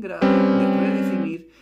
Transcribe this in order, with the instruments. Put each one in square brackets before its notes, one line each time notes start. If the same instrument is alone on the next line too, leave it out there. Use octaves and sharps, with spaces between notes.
[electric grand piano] G3 C4 C#4 B4